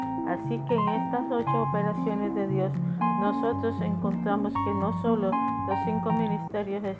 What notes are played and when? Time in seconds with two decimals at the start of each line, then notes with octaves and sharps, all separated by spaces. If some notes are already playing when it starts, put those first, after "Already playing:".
Already playing: C4 G5 A#5
0.18 E4
0.44 C#3
0.69 F3 A#5
0.78 C6
0.87 G5 A#5
0.96 C4
1.21 E4
1.47 C#3 G#5 C6
1.73 F3
1.98 C4
2.24 E4
2.49 C#3
2.75 F3
3.01 A#3 G#5 C6
3.27 C#4
3.52 G2
3.78 F3
4.04 A#3
4.30 C#4
4.55 G2 A#5 C#6
4.81 F3
5.07 A#3
5.32 C#4 G#5 C6
5.58 G2
5.71 G5 A#5
5.85 F3
6.10 E3 G5 A#5